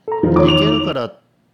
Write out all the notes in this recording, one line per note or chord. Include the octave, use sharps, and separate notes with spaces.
A4 A#5
E2 D#3 F3 D#4 F4
C#5 D6
F7